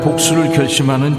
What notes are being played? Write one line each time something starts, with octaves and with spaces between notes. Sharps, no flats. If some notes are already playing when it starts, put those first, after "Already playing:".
Already playing: E3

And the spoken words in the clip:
복수를 결심하는